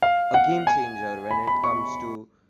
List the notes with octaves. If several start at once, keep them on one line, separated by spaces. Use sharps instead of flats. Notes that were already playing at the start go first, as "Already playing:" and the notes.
F5
F#5
G#5
B5
B5
C#6